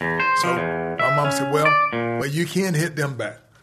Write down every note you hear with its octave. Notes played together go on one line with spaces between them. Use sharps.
E2
C5
F3
E2
E5
C#4
D5
A#2